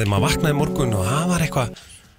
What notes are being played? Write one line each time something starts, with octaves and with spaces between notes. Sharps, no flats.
C#3 F#3 C4 A4
F#3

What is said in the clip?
þegar maður vaknaði morgun og það var eitthvað